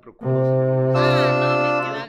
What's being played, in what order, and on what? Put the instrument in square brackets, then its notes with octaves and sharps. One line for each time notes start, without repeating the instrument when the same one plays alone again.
[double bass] C3
[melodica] D4 F4 E6